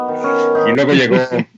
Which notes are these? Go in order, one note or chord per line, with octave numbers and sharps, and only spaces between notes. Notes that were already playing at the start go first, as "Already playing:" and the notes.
Already playing: F#3 B3 D#4
D#3
C#4
D#3 D#4